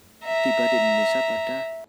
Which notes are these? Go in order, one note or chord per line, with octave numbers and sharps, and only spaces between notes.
E5 A#5